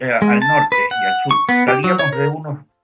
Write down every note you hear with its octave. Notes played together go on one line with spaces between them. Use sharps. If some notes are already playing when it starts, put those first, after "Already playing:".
G#3
A5
B4
F#5
C#6
B3
G4
F#3
C#5
A#4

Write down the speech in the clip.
al norte y al sur, salíamos de unos